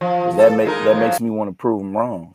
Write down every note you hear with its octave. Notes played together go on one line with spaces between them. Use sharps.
F3
A4
G#3 D#4 A#4
F3 F#3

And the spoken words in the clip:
because that make that makes me want to prove them wrong.